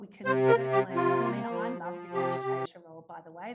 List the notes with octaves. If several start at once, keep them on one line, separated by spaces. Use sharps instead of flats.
C3 C5
A#4
C3
G4
C3
F4
A#3
F3
F3
C3 G4
C3